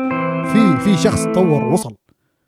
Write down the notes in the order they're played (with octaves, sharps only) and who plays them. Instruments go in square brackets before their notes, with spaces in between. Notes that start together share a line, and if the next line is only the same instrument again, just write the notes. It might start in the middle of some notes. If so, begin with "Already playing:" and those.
Already playing: [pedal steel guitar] C4
E3 C5
C4
E3
A3
A3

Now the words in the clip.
في في شخص طور وصل.